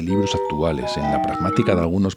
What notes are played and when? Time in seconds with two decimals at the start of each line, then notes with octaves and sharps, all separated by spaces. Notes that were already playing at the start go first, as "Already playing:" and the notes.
0.08 G4 B4 A#5
0.45 A5
0.81 F#4 D#5 G#5 B5
1.02 F#3 D#4 E5 G5
1.30 D#4 A#4 E6
1.53 G#3 F4 F#4 C#6